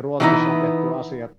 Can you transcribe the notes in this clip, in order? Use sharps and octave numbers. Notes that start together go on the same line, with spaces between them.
E3 G#3 A#3 B3 D#4 E4